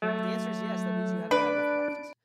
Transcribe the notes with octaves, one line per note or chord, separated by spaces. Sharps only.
F#3 A3
D4 B4 D7